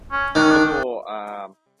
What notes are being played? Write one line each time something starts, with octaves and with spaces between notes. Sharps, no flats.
C#4
D#3 D4
C#4
D4